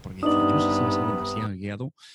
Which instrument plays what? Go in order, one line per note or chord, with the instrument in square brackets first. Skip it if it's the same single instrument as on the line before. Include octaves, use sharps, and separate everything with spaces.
[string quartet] G2 C3 B3 [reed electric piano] D4 D#4 D5 [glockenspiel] D#6 F#7